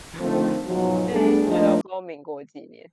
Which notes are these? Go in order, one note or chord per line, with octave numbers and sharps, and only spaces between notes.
D3 D#3 F3 A3 C4
G#2 B2 F3 F#3
G3 A3 B3 D4 G#4 A4
F3 A3 A#3 D4 D#4